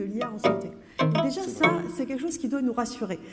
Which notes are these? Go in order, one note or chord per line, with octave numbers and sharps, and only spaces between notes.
D#5
F#2 A2 G3 A#3 D#5 F5
D#3 C4 C5
D#4 E4
D2 F3 A4 C#6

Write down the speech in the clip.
l'IA en santé. Donc déjà, ça, c'est quelque chose qui doit nous rassurer.